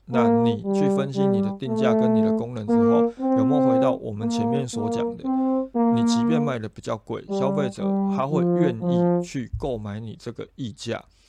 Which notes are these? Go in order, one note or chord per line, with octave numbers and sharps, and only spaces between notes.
A#3
G3
G3
A3
A#3
C4
A#3
A#3
C4
A#3
G3
G3
F3
F3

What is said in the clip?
那你去分析你的定价跟你的功能之后，有没有回到我们前面所讲的？你即便卖的比较贵，消费者他会愿意去购买你这个溢价。